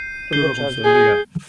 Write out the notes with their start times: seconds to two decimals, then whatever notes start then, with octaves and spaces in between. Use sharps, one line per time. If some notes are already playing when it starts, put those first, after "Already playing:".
Already playing: G6 C7 D#7
0.33 G6 C7 G7
0.84 G#4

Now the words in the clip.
Turbocompressor, obrigado.